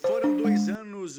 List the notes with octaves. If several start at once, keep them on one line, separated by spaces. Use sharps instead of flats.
C5
D4
G#3